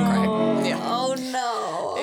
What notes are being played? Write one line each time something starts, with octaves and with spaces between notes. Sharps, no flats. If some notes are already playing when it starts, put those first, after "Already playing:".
Already playing: D#2 D#3 G3
D3 F#3 A#3 C#4 E4